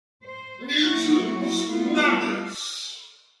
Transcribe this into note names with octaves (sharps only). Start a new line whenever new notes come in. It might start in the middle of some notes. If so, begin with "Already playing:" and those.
C5
F#3 A#3 E4 F#4
G3 A3 B3 E4 F4